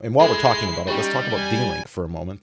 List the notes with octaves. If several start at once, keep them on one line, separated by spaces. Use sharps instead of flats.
G#3 E4 A4 C7
G3 C#4 D#4 G4 G5
G#5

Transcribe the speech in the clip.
And while we're talking about it, let's talk about D-Link for a moment.